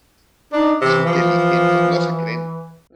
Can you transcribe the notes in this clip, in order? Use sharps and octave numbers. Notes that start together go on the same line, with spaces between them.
D4 D#4
C3 E3
F3